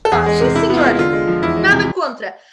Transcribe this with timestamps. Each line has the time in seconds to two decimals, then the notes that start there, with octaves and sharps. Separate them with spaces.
0.05 A4
0.11 E2 G#4
0.26 G#3
0.41 C3
0.55 C3 E4
0.70 B3
0.77 F4
0.85 G#3
0.99 D3 F4
1.13 G#3
1.27 F3
1.42 E2 E4
1.57 G#3
1.72 C3